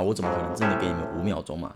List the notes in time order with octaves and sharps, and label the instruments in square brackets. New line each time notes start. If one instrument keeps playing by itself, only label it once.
[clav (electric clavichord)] F2 G#2 F#3
A2 C3 A3 C#4 E5